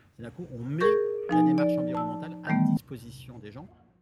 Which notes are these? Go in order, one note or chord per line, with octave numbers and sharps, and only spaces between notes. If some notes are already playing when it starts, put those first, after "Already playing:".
G#4 A#4 C#6 G6
F3 D#4 G#5
D5
A5 E6
D#3 E3 G3 A3 B3